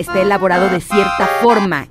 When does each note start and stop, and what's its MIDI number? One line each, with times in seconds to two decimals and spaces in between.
0.08 0.28 38
0.08 0.28 65
0.08 0.28 89
0.33 0.46 66
0.52 0.76 57
0.52 0.76 59
0.52 0.76 60
0.52 0.76 72
0.52 0.76 77
0.52 0.76 78
0.91 1.19 77
0.91 1.19 79
0.91 1.19 84
0.91 1.19 87
0.91 1.19 88
1.19 1.44 67
1.19 1.44 68
1.19 1.44 73
1.19 1.44 75
1.19 1.44 77
1.19 1.44 79
1.49 1.65 79
1.49 1.65 80
1.49 1.65 83
1.49 1.65 84
1.49 1.65 86
1.49 1.65 91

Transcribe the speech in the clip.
está elaborado de cierta forma